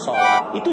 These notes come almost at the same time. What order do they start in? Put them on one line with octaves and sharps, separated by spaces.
G5 F#5 D6 B5